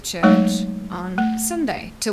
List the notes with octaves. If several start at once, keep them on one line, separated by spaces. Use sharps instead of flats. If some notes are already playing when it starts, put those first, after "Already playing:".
F#3 G#3 A3 D#4 C#5
A3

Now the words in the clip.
church on Sunday. To